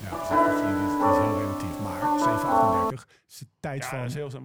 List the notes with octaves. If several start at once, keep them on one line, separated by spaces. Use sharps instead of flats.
E3 D5
D3 D#3 E4 B4
C4 A4 C#5 D5
D4 C#6
E4 B4
A3 C4